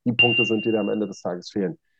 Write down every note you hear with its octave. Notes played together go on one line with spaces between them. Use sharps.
F7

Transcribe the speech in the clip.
die Punkte sind, die dir am Ende des Tages fehlen.